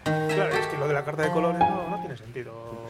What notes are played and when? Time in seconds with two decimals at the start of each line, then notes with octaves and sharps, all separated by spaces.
0.06 D#3
0.29 E5 G#5 A#5
0.51 F#4 G4 A4
1.23 F3
1.61 G#5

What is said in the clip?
Claro, es que lo de la carta de colores no, no tiene sentido